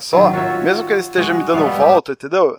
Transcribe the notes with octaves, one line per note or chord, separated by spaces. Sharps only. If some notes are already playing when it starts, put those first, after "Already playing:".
D#3 F#3
F4 F#4 C#5 E5
G#3 F#4
G3 A3 B3 F5
G4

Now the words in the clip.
só, mesmo que ele esteja me dando volta, entendeu?